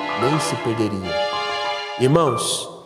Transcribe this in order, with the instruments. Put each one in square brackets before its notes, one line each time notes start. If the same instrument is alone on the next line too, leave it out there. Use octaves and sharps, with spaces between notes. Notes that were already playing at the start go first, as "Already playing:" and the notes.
Already playing: [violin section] D4 F4 B4 E5 G#5
[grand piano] D6
E6
D6
[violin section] G#4 D5 F5
[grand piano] C6
C6
B5
D6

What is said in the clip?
nem se perderiam. Irmãos,